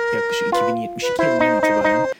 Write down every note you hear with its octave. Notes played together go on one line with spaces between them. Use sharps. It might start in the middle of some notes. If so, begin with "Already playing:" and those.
Already playing: A#4
F4 B4
B4
E4 C5
D#4
D#4
D#4